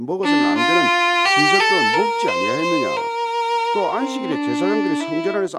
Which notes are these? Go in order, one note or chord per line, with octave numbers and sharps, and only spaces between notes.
D4
F4
G4
A4
A#4
C5
C5
A#4
C4
D4
E4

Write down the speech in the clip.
먹어서는 안 되는 진설병을 먹지 아니하였느냐. 또 안식일에 제사장들이 성전 안에서